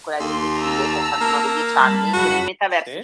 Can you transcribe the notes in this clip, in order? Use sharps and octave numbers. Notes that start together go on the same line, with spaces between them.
D#2 C6
A5 A#5 E6
A#3
G3 A5 B5
F#2 C#3 F#4 B5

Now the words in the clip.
quella delle mie figlie, che hanno 9-10 anni, che nel metaverso